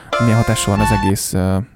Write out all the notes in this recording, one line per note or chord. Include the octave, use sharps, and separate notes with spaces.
F4 C5 D5 E5 F5
A1 F#4 A5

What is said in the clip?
milyen hatással van az egész ö,